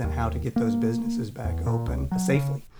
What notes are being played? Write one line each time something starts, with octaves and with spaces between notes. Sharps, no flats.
D#2
A#3
E2
A#2
C#2
F#3
C#3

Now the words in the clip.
and how to get those businesses back open safely